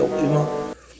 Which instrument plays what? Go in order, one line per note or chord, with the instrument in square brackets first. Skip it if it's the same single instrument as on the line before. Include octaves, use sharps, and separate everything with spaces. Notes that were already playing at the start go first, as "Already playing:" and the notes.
Already playing: [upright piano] B2 G3 B3 D#4 F#4
[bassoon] D#3
D3
D3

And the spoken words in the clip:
auch immer.